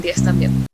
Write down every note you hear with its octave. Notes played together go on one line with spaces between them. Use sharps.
C2